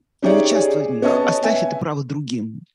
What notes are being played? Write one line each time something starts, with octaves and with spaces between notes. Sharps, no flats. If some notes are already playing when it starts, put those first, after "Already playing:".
C#4 D#4 G4 G#4 C#5 D5
G#4
B3 C#4 C#5 D#5 A5
E5 G#5